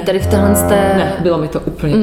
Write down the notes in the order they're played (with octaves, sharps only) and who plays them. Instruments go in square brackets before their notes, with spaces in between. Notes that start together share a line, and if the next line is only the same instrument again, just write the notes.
[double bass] F2